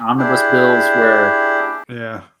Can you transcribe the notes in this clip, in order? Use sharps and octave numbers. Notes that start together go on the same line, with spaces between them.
D4 E4 G4 G#4